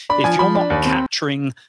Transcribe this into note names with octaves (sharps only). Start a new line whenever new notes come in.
D4 B5
F3 G#5
F3 B5
D4
D#2
C4